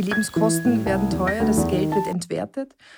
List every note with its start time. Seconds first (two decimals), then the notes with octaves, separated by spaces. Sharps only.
0.11 G#6
0.36 E3
0.65 A2
0.86 C2
1.12 E2
1.27 A#6
1.40 D2
1.57 E2
1.72 D#3
1.92 A5